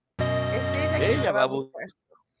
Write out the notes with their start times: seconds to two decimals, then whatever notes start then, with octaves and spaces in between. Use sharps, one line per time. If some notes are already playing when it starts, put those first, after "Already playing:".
0.19 F#2 B2 D#5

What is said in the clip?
Es ella quien ella va, a buscar.